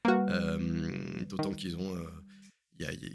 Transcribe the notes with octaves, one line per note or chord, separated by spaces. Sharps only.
G3 A#3 F#4 B4 F6
D#3